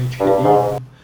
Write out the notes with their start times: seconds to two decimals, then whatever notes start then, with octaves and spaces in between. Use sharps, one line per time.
0.20 G2
0.44 G#2